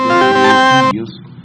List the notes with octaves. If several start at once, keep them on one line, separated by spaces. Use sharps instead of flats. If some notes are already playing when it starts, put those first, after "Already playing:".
Already playing: C4
F4
G4
C4
A5
G5